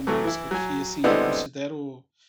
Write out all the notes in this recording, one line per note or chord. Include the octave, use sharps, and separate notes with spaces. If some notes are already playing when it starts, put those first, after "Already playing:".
A2 E3 F#3 A3
E3 E4
F#3 G#5
D3 G3 G#3 B3 C4 E4